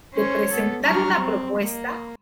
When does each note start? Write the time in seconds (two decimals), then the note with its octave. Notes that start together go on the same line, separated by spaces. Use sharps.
0.14 C#4 C5 C#5
0.53 B3 A4
0.83 F#3 G3 D4 A#5 C#6 F6
1.19 C4
1.60 A#3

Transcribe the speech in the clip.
de presentar una propuesta